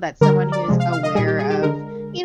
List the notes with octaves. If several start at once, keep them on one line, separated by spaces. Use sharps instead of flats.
D3 G3 A#4
D5
C3 F3 G#3
F5
F5
D#5
A#2 G3 G#4
G4
G#4
G4
D3 G#3 A#4